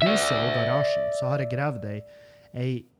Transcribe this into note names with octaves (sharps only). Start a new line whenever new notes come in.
D5 E5